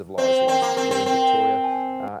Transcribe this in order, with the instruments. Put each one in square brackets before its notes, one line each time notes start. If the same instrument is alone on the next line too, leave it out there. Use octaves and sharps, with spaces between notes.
[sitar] C4 [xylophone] C5
[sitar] C4 [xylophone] A#4
[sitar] A#3
[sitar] C4 [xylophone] A#4
[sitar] C4
[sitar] C4 [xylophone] A#4
[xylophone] A#4
G#5